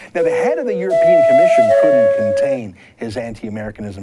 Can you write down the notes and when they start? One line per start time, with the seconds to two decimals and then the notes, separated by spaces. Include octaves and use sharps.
0.18 B4
0.91 E5
1.70 C#5